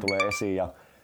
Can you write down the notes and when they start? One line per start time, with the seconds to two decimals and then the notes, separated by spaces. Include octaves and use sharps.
0.08 C#7
0.20 D6
0.31 D7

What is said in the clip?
tulee esiin ja,